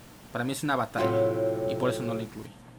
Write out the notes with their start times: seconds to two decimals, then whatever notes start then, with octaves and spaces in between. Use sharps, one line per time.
0.98 A2 C3 D#3 F#3 F4 G4